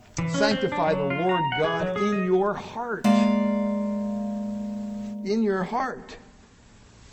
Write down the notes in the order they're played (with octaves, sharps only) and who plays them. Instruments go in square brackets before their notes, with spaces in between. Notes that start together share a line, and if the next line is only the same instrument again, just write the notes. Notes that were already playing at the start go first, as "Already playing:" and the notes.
[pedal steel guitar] E3
C#4
C4
D4
F#3
F4
A#5
F#5
G#4
F#3
G#4
D#5
[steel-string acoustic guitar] G#3 A#3 D5 F5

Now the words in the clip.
sanctify the Lord God in your heart. In your heart.